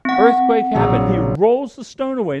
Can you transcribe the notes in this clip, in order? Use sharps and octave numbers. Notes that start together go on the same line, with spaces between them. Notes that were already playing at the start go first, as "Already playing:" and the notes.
C4 F#5
A#1 F#3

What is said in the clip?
Earthquake happened. He rolls the stone away.